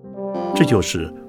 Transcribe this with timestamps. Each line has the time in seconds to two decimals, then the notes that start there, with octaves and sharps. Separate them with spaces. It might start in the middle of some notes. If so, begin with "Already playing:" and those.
0.14 G3
0.34 F2
0.53 G2